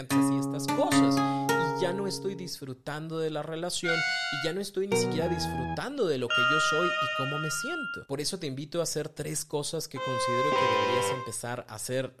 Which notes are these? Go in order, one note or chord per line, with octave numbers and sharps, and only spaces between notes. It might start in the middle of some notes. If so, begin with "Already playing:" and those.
C#3
D4
C#3
G#4
A#4
F5 F#5
B2 F#3 A#4
E2 G#5
D#5 F6 F7
C5
G4 B4